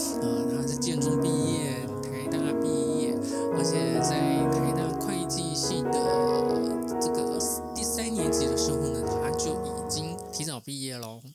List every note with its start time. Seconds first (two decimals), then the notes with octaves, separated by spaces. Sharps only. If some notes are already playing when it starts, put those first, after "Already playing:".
Already playing: E2 B3 C#4 D#4 E4
0.12 E2 A#3 C#4
0.34 B3
0.55 C#2 A#3
0.70 A#3
0.77 B3
0.97 C#2 A#3 C#4
1.18 B3 D#4
1.40 G#2
1.82 G#2
2.24 E2 C#4 E4
2.46 A#3 C#4
2.66 E2 A#3 C#4
2.83 E4
2.88 B3 D#4
3.09 G#2 C#4 E4
3.31 A#4 C#5
3.51 E3 G#4 B4
3.73 E4 G#4
3.94 C#2 D#4 F#4
4.15 C#4 E4
4.36 C#2 A#3
4.58 A#3
4.79 C#2 G#4
4.88 F#4
4.98 E4 G#4
5.22 C#2
5.63 E2 G#4 B4
5.85 F#4 A#4
6.05 E2 A#4 C#5
6.27 G#4 B4
6.49 E2 E4 G#4
6.70 E4 G#4
6.90 E2 F#4 A#4
7.12 E4 G#4
7.33 D#2 D#4 F#4
7.75 D#2
8.17 D#2 E4 G#4
8.60 D#2
9.02 G#2 F#4 A#4
9.45 F#3
9.87 G#2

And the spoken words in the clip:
呃，他是建中毕业，台大毕业，而且在台大会计系的这个第三年级的时候呢，他就已经提早毕业喽。